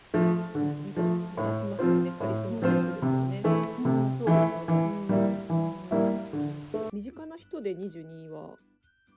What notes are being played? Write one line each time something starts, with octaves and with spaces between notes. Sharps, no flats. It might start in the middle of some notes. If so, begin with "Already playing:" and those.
F3 A3
D3
F3 A3
A2
F3 C4 F4 C5
A2
F3 C4 F4 C5
C3
E3 A3 E4
C3
E3 A3 E4
E3
G3 A#3 E4
E3
G3 A#3 E4
D3
A3